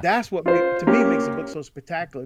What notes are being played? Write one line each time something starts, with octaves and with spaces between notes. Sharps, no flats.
F4 C5
A#3 C#4 G4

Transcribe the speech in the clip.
That's what make to me makes the book so spectacular.